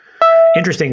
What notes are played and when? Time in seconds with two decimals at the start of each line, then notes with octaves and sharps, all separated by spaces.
0.22 E5